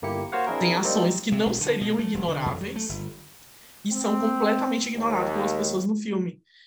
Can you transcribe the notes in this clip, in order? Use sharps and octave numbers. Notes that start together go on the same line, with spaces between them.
G1 A#3 E4 G4 C#7
A#3 F#4 C5 C#5 F5 F#5
C4 D4 E4 G#4 A#4
G3 A#3 C4 D#4
C3
B1
D3
B2
A3
E1
D3
F2
F#3
A3
G1
C4
D#2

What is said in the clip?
têm ações que não seriam ignoráveis e são completamente ignoradas pelas pessoas no filme.